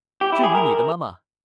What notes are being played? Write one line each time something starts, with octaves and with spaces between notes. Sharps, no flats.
G4
E4
G#4
A#4